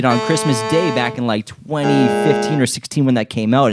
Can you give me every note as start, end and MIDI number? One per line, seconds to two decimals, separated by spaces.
0.11 1.16 57
1.83 2.58 46
1.83 2.53 56